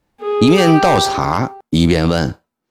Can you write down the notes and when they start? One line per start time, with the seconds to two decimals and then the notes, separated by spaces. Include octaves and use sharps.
0.20 G#4
0.57 G4